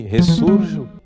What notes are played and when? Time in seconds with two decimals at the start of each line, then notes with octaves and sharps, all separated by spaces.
0.18 F3
0.28 E3
0.38 A#3
0.47 G#3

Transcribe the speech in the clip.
ressurjo